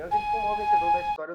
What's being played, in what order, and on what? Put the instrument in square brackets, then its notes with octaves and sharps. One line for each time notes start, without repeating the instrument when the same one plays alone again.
[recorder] G#5